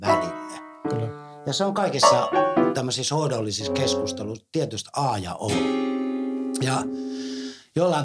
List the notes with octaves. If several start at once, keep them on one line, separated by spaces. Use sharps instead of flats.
D#4 F#4 E5 B5
D3
C#5 D5 E5 A#5 C6 C#6
F4 F#4 C#5 G5
B3 E4 F4 G4
F#2 C#3 C4
C4 C#4 D#4 F4 G4 G#4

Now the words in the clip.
välille. Kyllä. Ja se on kaikissa tämmöisissä hoidollisissa keskusteluissa tietysti A ja O. Ja jollain